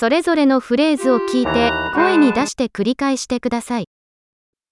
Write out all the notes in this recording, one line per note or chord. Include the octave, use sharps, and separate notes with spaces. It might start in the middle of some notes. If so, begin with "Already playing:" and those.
F4 G4
D#2 E3 A#5 B5 F#6
G#3 F#4 C5 F#5 A5